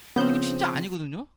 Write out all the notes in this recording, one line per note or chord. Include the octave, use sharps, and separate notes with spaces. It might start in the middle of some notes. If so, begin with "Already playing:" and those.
C#3 F3 B3 C4 G6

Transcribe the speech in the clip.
이거 진짜 아니거든요?